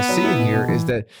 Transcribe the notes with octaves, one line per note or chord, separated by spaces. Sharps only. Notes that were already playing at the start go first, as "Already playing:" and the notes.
Already playing: B3
F#3
E4
B2
B2
E3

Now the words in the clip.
see in here is that